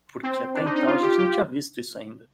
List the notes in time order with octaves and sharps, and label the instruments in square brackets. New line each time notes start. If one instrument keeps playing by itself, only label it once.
[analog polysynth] C4
D4
D#4
D#4
F4
G4
G4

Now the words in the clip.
Porque até então a gente não tinha visto isso ainda.